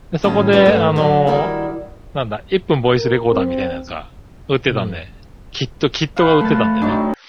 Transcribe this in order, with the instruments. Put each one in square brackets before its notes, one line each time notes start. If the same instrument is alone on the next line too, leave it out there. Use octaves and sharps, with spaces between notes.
[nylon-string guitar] A2 D#3 C#4 F4 A5
C#4 D4 G4 B4 C5 D5
D2 G#2 A3 B4
D3 F#3 D5
D#3 G3 E4 F#4 A#4 D5
[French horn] A#4
C4
[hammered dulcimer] B4 C5 F5
[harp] A3 A6
[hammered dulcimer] F#3 C4 D#4 [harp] D4